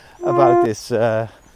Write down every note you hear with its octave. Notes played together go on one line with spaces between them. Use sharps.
F4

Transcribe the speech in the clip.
about this, uh,